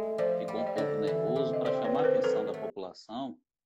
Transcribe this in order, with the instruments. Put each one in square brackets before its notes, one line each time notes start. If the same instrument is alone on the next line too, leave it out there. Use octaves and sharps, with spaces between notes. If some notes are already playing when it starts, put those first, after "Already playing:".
Already playing: [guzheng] G#3 A3
[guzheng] F3 [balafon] C5 D5
[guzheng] G3
[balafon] D#5
D5
[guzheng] D3 [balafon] C#5 D#5
[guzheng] E3
C3
[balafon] D#5
[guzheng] C4 [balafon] C5 D5
[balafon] B4 C#5
[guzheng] D#3 [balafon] B4
[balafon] A#4 C5
[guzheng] F#3 [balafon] A4 B4
[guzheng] A3